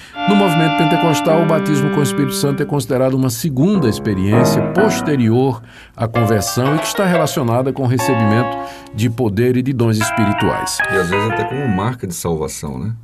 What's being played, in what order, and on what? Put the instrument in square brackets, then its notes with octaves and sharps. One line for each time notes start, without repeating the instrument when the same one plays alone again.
[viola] D4 F5
G3
[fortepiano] C#2
G#2 B2 D#3 C#4 D#4 E4
A1 F#3 B3 F#6
[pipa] C#4 F4 C5 D5
G4
E3 F3 D#4 F#4
A3 C#4 E4
A#4
C5 C#5 E5 F5
[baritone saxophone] C#4 [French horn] F4 [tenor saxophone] C#5 [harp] A5
[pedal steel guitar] E4 F5 G5
C#5 F#5 A#5
G4 D#5 G#5
D#4 B4
F4 A4
F#4